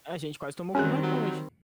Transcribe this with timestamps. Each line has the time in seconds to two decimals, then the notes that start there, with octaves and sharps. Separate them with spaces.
0.75 F#2 D#3 G3 C4 C#4 F#6
1.03 F#3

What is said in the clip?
A gente quase tomou gol do Natão hoje.